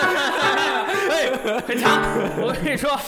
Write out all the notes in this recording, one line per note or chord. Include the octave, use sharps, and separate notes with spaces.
F#4
G4 A4 E5
G4
D3 A3 D#4 G4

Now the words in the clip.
哎，很强。我跟你说